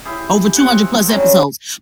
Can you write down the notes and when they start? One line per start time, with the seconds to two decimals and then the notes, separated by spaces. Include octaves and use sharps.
0.05 E4 G4 G#4
0.56 C4 F#5
1.08 C#3 F#3 G3 C4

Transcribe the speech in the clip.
Over 200 plus episodes.